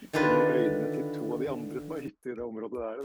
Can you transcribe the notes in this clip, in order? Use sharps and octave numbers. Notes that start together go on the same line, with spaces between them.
D3 D#3 D4 F4 B4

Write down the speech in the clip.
gjennom øynene til to av de andre som har hytte i det området der.